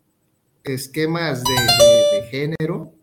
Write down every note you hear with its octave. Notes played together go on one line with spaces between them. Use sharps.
B5
G5
F5
D5